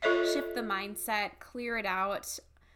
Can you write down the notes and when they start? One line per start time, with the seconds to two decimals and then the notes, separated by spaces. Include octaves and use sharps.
0.02 F4 A4 C#5 D#5 E5